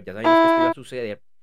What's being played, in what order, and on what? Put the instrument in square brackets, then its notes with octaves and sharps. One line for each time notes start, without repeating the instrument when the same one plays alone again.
[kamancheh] E4